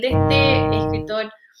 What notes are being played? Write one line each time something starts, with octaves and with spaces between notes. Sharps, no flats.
F#1 G2 C3 D#3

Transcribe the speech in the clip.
de este escritor